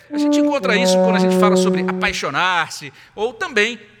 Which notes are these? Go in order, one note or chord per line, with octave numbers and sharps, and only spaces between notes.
D4
F#3